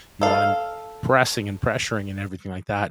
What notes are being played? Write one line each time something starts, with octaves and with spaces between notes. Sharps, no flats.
A4 F5